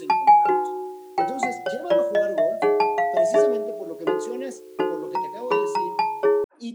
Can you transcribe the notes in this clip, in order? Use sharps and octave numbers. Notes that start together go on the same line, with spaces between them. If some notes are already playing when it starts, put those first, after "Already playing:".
Already playing: F#4
A5
G#5
D#4 F#4 B4
F4 A#4 C#5 G5
F#5
C#5
F4 A#4 C#5 D5
D#5
E5
D#4 G#4 C#5 F#5
A5
F5
E5
D#4 G#4 C#5 E5
D#4 F#4 A4 C5
D#4 F#4 A4 C5
A#5
E4 G#4 C#5 B5
A#5
A5
E4 G#4 C#5